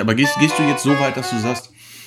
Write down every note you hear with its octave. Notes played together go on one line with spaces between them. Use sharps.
D5 A5
F4 F#4 B4
G#4 C#5
F#4
F4